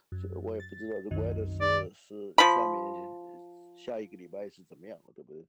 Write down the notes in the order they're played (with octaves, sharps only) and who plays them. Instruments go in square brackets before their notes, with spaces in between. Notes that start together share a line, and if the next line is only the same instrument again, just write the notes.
[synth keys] F#2
A6
C2 F#2 D#3
[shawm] D5
[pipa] F3 B5